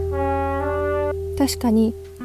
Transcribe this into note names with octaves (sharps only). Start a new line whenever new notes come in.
C#4
D4